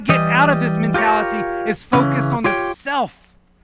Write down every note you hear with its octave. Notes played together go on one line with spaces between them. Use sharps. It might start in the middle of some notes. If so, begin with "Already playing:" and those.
E3 G3 D#5
F4 G4 A4 A#4 C#5
C#3 E3 C#4
F4 G4 C#5 G5